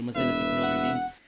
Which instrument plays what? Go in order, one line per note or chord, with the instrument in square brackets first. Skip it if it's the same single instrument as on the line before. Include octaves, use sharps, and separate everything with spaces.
[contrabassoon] E1 [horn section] B4 E5
[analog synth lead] F#5